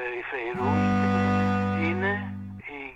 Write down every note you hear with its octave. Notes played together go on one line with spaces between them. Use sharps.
G2 B3